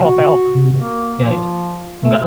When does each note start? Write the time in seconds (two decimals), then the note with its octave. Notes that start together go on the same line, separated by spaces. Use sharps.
0.02 F#4
0.78 A#3
1.22 F3
2.03 A3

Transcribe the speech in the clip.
hotel. Ya, ya. enggak